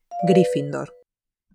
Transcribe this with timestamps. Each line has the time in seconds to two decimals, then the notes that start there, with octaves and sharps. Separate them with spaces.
0.11 F5
0.19 D5
0.27 B4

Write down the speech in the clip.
Gryffindor.